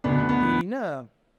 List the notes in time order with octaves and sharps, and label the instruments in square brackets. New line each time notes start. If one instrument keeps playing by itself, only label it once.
[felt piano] D2 D3 B3 D4
B3